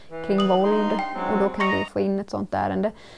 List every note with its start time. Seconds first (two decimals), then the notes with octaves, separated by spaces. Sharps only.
0.10 E3
0.38 D#6 F#7
0.64 G2 D#4 C6
0.99 G5
1.14 F#3 G#3 C4
1.60 D#5 A#5 C#6 A#6 C#7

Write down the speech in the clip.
kring våld och då kan vi få in ett sådant ärende.